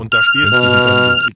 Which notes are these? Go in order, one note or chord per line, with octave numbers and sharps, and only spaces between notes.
F6
B2